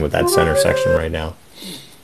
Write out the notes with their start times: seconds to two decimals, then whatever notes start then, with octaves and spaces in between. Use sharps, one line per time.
0.18 F4
0.31 G4
0.53 C#5
0.66 C5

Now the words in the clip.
with that center section right now.